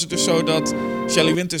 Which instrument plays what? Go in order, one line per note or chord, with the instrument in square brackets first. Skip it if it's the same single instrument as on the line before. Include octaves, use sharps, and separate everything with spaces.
[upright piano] D#2 D3 G3 D4 [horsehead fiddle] C5
[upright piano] C3 G3 A#3 F4
C3 F3 A#3 D4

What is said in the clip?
het dus zo dat Shelley Winter